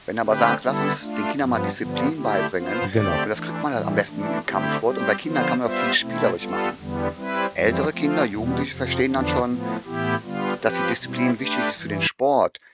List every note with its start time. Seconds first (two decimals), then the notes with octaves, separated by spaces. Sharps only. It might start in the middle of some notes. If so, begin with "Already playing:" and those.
0.23 D3 A3 C4 G4 B4
0.62 D3 G3 B3 E4 A4
1.00 A3 D4 F4
1.39 G2 F3 B3
1.77 G2 D3 F3 B3
2.15 D3 A3 E4 G4
2.54 F3 B3 F4 C5
2.92 D3 A3 C4 G4 D5
3.31 E3 A3 D4
3.69 A2 E3 G3
4.07 E3 A3 D4
4.46 D3 A3 C4 E4 G4
4.84 G3 C4 G4
5.23 D3 F3 B3 F4 C5
5.61 G3 B3 F4 C5 E5
5.99 B2 A3 C4 E4
6.38 G3 B3 F4 A4
6.77 E2 D3 G3 B3
7.15 G3 C4 E4 B4
7.54 F2 E3 G3 C4
7.93 F3 A3 C4 F4
8.31 E2 B2 G3 B3
8.70 F2 C3 F3
9.07 E2 D3 F3 B3 D4
9.46 A2 F3 B3
9.85 A2 E3 B3 E4 G4
10.23 D3 G3 B3 F4
10.61 F3 C4 G4 B4
10.99 B2 G3 C4 E4
11.38 A3 D4 G4 B4
11.77 G2 E3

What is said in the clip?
Wenn du aber sagst, lass uns den Kindern mal Disziplin beibringen, Genau. und das kriegt man halt am besten im Kampfsport, und bei Kindern kann man auch viel spielerisch machen. Ältere Kinder, Jugendliche verstehen dann schon, dass die Disziplin wichtig ist für den Sport.